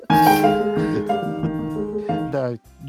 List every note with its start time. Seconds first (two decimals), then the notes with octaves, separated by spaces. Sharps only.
0.10 D#3 G#5
0.27 G#3 G5
0.43 G#3 F5
0.60 G#3
0.76 D#3
0.94 G#3
1.09 G3 F5
1.26 D#3
1.43 D#3
1.59 D#3
1.76 G#3
1.93 G#3
2.09 D#3 F5